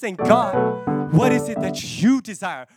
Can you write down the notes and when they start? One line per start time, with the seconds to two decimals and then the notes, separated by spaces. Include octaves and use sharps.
0.19 B2 F#3 A3 D5
0.30 E5
0.42 C#5
0.53 B2 F#3 A3 B4
0.87 D3 G3 B3
1.22 D3 G3 B3 A4
1.39 D5
1.56 D3 G3 B3 E5